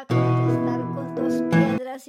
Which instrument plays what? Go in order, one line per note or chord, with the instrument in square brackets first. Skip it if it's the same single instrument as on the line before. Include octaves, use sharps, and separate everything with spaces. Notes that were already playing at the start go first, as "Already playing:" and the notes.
[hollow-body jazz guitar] B2 [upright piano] E3
[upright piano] B3 E4
E3
B3 E4
[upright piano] A2 [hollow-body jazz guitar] E3